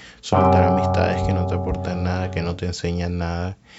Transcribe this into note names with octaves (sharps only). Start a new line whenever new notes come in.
F#2 C3 G5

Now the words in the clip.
soltar amistades que no te aportan nada, que no te enseñan nada,